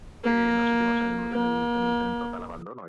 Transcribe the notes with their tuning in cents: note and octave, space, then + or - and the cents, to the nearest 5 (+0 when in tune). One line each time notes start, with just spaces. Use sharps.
A#3 +10
A#3 +35